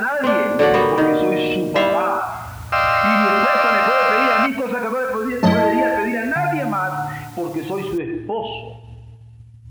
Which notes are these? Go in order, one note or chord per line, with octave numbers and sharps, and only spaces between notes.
C4 D4
D3 F#3 A4 F#5
G3 A#3 B3 F#4
D#3
G3 E4 E5 F5
D5 D#5 F5 G5 C6 E6
G2 F#3 A3 E4 D#5 A5
D3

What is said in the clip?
nadie, porque soy su papá. Y mi esposa me puede pedir a mí cosas que no le podría pedir a nadie más, porque soy su esposo.